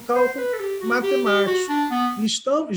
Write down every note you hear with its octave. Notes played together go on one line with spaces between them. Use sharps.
C5
B4
A4
G4
F#4
G4
G4
F#4
D4
B3